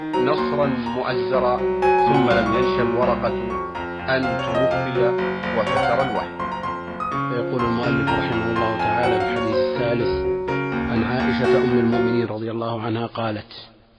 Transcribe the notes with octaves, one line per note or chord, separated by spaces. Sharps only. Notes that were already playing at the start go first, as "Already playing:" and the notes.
Already playing: D#3
F#3 A#5
D#2 C6
D#2
D#2 A#5
F#3
C2
F#3
F#3 G#5
G#5
A#2
F#5
C2 F5
C#6
F#3
C#6
A#2
C2
F#3 A#5
F2 C#6
F2 A#5
F2
C3 F5
C#5
F2
D#5
C3 F5
F#3
F#1
F#1
C3 C#5
F#5
F5
F#1
F#5
F2 A#5
F#1 C6
A#5
F2 C6
F#1
D#6
C#3 C#6
F3
F2 C6
C#3
F2 A#5
F2
F2 C6
F2 G#5
F#3 F#5
F5
D#2
C#5
F#3 C5
C#3 A#4
F#3
F#3
C#3 A#4
D#2
D#2
D#2
D#2 F#4
D#2
F#3 F4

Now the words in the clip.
نصرا مؤزرا ثم لم ينشب ورقة أن توفي وفتر الوحي. فيقول المؤلف رحمه الله تعالى في الحديث الثالث عن عائشة أم المؤمنين رضي الله عنها قالت